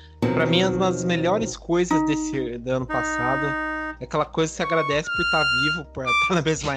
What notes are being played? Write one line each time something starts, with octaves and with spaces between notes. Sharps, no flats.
B2 D#3 F3 F#3 C4
D#4
D#4
C#6
F6
D6